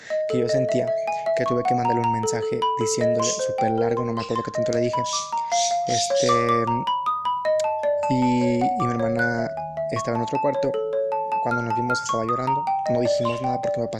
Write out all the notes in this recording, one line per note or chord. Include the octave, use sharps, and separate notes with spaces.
D#5
A4
D#5
E5
E5
G#5
E5
C#6
F#5
A#5
A#5
A4
A4
B5
A4
D#5
C6
C5
G5
A#4
C6
C6
C6
D#5
D#5
B5
D6
A#5
F5
F5
F5
C#5
D6
D6
A#5
B5
D#6
B5
D#5
A5
D5
A5
A5
C#5
F#5
D6
C#5
F#6
E5
G#5
E5
C#6
A5
A5
C#5
A4
C#5
A5
A5
F6
A5
F6
C#6
D#6
A#5
G5
D#5
D5
C6
G5
D5